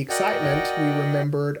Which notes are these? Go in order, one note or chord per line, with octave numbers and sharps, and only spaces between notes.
F#4 A#4 D5 D#5 F#5 G5